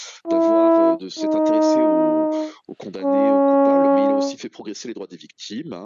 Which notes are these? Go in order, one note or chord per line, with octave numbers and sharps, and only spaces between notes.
E4
D#4
C#4